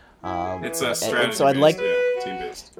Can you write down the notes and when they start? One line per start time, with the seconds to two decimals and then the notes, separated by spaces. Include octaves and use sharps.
0.23 E4
0.46 G#4
0.61 E3
1.04 A3
1.34 F#3
1.78 B4
2.17 F#4